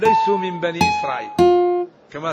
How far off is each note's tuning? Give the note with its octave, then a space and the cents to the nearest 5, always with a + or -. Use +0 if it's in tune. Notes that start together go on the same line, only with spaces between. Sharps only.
A5 +20
G#5 +20
F4 +25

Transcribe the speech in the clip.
ليسوا من بني إسرائيل كما